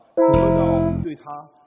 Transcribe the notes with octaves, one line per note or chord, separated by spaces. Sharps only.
E4 C5 A#5
F1